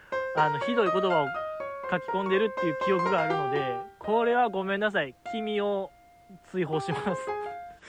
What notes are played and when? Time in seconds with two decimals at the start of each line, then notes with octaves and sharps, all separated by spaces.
0.12 C5 C6
0.37 A#4 A#5
0.61 C#5 C#6
0.86 D#5 D#6
1.10 F5 F6
1.27 F6
1.34 D#5 D#6
1.60 C#5 C#6
1.83 C5 C6
2.08 A#4 A#5
2.26 C#6
2.33 C5 C6
2.57 C5 C6
2.81 C5 C6
2.99 C6
3.06 A#4 A#5
3.18 F5
3.30 G4 G5
3.55 G4 G5
4.04 D#5
4.29 F5
5.26 F5
6.73 G4 G5
6.91 G#4 G#5
7.09 C5 C6
7.27 G#4 G#5
7.46 F5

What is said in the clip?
あの、ひどい言葉を書き込んでるっていう記憶があるので、これはごめんなさい。君を追放します。